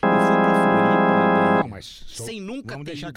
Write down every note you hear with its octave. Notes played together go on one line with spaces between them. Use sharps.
F3 G3 G#3 C4 E4 G#4